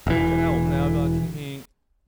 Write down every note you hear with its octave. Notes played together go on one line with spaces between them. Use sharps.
E1 E3